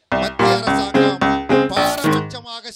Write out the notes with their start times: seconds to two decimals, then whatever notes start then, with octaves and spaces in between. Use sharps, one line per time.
0.12 C2
0.39 A#2 G3 A#3
0.67 C#2
0.94 C#3 G#3 C4
1.21 C#2
1.49 C#3 G#3 C4
1.77 A#1
2.04 G#2 D#3